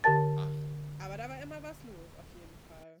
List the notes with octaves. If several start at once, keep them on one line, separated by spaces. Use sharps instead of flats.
D3 G4 A#4 A5 A6